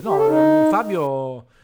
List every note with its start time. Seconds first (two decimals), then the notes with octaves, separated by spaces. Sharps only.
0.07 G4
0.17 A4
0.28 D#4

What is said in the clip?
No, ehm, Fabio